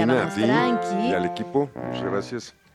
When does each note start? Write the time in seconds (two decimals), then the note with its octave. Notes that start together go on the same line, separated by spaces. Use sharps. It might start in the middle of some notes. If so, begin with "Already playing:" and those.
0.17 G3 F5
0.55 F3 F4 A4
1.75 B1